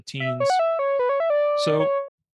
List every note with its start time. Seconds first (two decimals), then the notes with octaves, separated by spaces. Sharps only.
0.20 E5
0.40 C#5
0.50 F#5
0.59 E5
0.79 C#5
0.99 B4
1.09 C#5
1.20 E5
1.30 D5
1.80 C#5